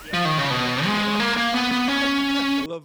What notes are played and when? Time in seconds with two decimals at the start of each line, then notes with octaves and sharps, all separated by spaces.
0.14 F3
0.25 D#3
0.38 C#3
0.50 B2
0.86 G#3
1.20 A#3
1.37 A#3
1.54 B3
1.71 B3
1.88 C#4